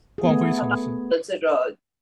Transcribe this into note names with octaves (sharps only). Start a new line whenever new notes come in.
G#4
B3
A3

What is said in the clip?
光辉城市的这个，